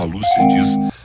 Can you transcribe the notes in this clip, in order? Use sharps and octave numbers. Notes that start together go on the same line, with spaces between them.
F5
F#5
D#3 G#3 C4 G5